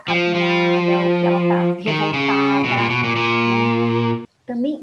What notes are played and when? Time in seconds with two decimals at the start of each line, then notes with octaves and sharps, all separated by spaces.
0.08 F3
0.35 F3
1.88 D#3
2.14 C#3
2.64 B2
2.77 A#2
2.90 B2
3.04 A#2
3.16 A#2